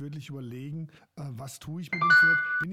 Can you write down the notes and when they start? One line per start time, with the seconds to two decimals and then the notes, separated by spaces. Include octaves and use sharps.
1.93 C7
2.01 D6
2.10 F#6